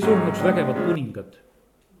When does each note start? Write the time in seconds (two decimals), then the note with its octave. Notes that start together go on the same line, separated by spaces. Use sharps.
0.02 G#1 G#2 F#3 C#4 F#4
0.38 A2 G#3 D4 G#4
0.75 C#3 F3 G#3 C#4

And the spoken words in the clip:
surnuks vägevad kuningad,